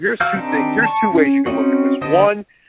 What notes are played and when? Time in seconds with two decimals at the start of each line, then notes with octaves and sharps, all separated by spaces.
0.20 F#4 F5 E6 F6 G6
0.35 D#3 C4 D4 D#4 G4
0.83 A5 C#6
1.11 C#4
1.46 C4 C#4 D#4 F#4
2.01 D3 B3 C5 D#5 D#6